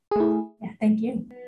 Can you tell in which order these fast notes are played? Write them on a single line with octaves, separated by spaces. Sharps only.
G#4 A3 E4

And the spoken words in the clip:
Yeah, thank you.